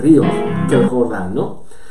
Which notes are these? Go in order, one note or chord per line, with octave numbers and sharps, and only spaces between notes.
F3 F#3 G#3 A#3 E4 G#4
G2 C3 E3
G3 G#3 A#4